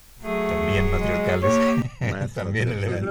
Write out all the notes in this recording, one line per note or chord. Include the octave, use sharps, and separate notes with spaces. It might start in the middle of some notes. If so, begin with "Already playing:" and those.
F#3 A3 G#4
G#3
A#3 G4 C#5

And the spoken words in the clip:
también matriarcales, Más también matriarcales.